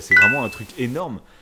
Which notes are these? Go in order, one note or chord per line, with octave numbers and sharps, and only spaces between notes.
B6
F#6
E7